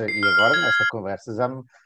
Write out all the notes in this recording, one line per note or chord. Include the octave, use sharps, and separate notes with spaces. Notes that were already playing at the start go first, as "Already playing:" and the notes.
C7
F6
F#7
G#6